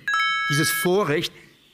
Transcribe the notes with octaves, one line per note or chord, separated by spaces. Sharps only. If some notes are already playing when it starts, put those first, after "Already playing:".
G#6
E6
C#7